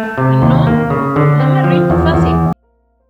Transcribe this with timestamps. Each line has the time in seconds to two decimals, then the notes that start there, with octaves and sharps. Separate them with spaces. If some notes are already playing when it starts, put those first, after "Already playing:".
Already playing: A3
0.18 C3
0.42 D#2
0.67 A#3
0.90 C#3
1.16 D3
1.40 C4
1.64 F3
1.90 E2
2.14 E2